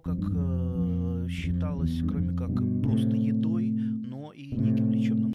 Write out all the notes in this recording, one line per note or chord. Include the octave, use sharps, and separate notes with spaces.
F2
G2
F2
F2
E2
F2
F2
E2
G2
F2
G2 B2
A2 C3
B2
A2 C3